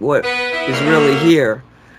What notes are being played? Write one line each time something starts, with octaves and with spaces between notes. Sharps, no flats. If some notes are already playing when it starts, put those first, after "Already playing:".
B3 B4
B3 E4
F2 C#3 E3 G3 A#3
F#3 A3 A#3